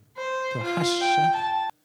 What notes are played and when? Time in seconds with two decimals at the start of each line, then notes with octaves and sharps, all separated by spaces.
0.17 C5
0.63 F4
1.01 G5
1.34 A5